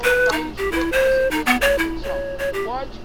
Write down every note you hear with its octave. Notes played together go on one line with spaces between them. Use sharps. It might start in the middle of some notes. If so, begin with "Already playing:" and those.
B4
D#4
G4
E4
C5
D#4
B3
C#5
E4
C#5
C#5
G4